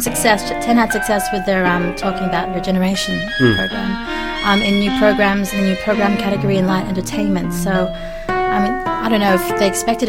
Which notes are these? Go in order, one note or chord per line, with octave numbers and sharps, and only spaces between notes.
E3 B3 D4 D#4
D4 F4
E4 F#5 G#5 G6
D4 G4 G#4 C5 C#5
F#3 G3 F#4 F5
D#5
G#6
A#3
D#4 F4
C#6
C4
C5 D#5
A3 A#3 F4
C#3
D#3
D#4
A#2
D4
F3
E5
F#4
E4
F4
A4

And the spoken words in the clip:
success. Ten had success with their um, talking about your generation Mm. program, um, in new programs in the new program category in light entertainment. So, I mean, I don't know if they expected